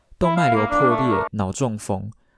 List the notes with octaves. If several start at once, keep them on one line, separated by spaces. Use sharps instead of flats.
E4
F5
A#3
D4
A3
A#4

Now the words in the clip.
动脉瘤破裂、脑中风。